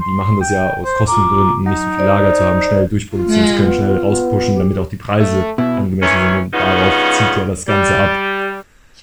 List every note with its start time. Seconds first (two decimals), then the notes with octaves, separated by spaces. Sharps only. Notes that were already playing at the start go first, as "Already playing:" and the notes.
0.01 C6
0.41 G5
0.84 C5
1.08 F4 A#5 D6
1.66 F#3 D#4
1.99 C5 D5
3.12 F4
3.63 B3
4.07 B3
4.54 G4
5.20 A3
5.58 B2 E4
6.02 D#3 E3 C#4
6.53 G2 C#3 B3 D#4 F4
7.68 G3